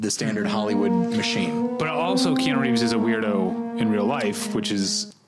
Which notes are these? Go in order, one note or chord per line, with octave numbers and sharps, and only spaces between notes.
G#3
A#3
A#3
B3
C4
A#3
A3
A#3
G#3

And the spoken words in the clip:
the standard Hollywood machine. But also, Keanu Reeves is a weirdo in real life, which is